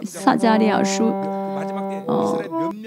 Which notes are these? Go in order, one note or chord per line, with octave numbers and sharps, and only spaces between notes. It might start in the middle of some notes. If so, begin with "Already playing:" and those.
G3
G3
E3
E4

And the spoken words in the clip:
撒加利亚书。啊，